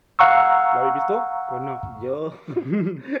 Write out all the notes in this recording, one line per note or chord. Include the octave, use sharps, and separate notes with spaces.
F5 F#5 A#5 C#6 E6